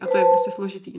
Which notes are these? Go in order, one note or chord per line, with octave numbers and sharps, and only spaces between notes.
B4 C5 A5